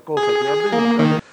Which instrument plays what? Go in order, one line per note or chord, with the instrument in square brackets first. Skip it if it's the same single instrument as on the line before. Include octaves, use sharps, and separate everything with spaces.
[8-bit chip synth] G#4
A#3
D#3